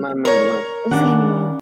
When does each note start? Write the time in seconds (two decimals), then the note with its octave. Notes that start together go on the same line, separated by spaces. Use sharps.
0.25 A#4 C#5
0.91 D#3 C#4 D4 F#5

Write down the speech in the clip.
mames, güey. O sea, no.